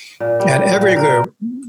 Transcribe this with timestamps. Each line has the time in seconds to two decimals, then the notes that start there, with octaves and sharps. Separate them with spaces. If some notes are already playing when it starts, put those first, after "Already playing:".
0.20 A#2
0.40 G3
0.58 G3
0.77 A#2
0.96 A#2 A#4